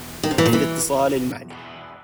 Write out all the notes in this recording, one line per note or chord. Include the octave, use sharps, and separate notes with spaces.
D#3
C3
E3
A#2
E3